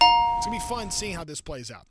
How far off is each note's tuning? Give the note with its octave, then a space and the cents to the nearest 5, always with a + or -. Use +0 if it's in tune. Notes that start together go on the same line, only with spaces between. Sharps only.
F5 +35 A#5 +10